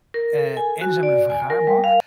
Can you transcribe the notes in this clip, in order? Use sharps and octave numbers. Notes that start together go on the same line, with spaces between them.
A#4
A4
G#5
F#4
D5
G#5
A#4
G3
F5